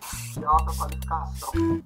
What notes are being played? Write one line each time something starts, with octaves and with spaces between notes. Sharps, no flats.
A#2
C2
F#2 E4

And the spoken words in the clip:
de alta qualificação.